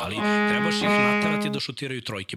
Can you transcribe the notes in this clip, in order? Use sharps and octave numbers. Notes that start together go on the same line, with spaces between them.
G#3
G#3